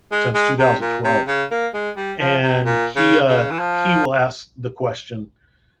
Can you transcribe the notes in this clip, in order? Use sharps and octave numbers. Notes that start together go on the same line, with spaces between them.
G#3
G#3
C3
A#2
C3
C#3
A#3
G#3
G3
F3
C3
A#2
C#3
C#3
E3
F3